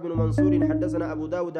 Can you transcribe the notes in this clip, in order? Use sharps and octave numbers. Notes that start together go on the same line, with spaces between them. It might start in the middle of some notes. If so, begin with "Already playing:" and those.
A1 A2
D4
D#4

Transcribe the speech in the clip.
بن منصور حدثنا أبو داود